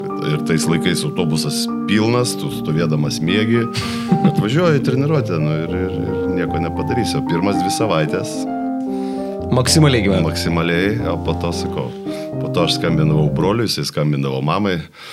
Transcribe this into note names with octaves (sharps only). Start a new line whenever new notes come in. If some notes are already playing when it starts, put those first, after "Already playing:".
Already playing: G3
D3 D6
A#3
G3
G3
A#3
A#3
D3 D6
D3
G3
A#1
A#1
A#1
A#3 D#6
G3 D#6
A#3 D6
G3 G5
A2
A#1
A2 A4
A2 C5
A2 D5
F2 A#4
C4
A#4
C4
F2 G5
C4 A5
G5
C4
D#3 A#5
F5
D#3 G5
D#3 F5
A3 D#5
C4
F5
C4
G3
G3
D5
D#5
F2
F2 D5
F2 C5
F2 D5
F2
D3
F2
F2
G3
G3
D#3 D#5
C3 D#5
D#3 F5
C2 D5
D#3
C5
D#3